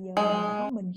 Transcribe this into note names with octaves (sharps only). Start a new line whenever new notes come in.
G#3